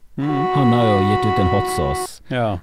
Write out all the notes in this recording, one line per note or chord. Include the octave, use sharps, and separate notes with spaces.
F#4 B5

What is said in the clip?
Mm. han har jo gitt ut en hot sauce Ja.